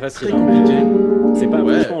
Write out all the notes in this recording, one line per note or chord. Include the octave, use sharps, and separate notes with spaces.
A#3 D4
G3 A#3
G#3
G3
G3
G#3
A#3 D4
G#3
D#4 G4